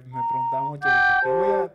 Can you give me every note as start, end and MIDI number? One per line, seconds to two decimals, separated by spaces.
0.11 0.67 82
0.82 1.22 78
0.82 1.22 79
0.82 1.22 86
0.82 1.22 91
1.23 1.62 67
1.23 1.62 72
1.23 1.62 81